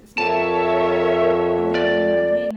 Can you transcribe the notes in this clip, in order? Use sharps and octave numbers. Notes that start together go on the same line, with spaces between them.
F2 A#4 C#5 E5 A5
D5